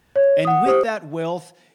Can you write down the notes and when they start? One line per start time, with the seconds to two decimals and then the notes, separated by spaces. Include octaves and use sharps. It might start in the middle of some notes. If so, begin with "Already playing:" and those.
0.16 C#5
0.45 F#5 D#6
0.66 G4 C5 D#6